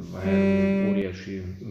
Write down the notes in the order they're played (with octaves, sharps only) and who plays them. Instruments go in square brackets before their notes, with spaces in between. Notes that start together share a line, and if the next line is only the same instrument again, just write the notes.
[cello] G3